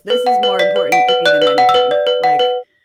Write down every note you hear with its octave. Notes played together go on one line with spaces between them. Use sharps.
B4
F#5
B4
D5 B6
B4
F#5 D7
B4
D5 F#6
B4
E6
F#5
E6
B4
D5
B4
F#5
B4